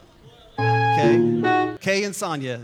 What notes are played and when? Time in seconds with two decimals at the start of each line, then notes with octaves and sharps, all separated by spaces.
0.59 A#2 C#4 A4 G#5
1.03 B2 D#3 A#3 F4
1.43 D#4 F#4 G#4